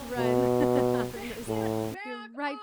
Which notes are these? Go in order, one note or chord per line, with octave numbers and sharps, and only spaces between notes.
B2
A2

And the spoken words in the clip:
like, run. on this- it, you're right off.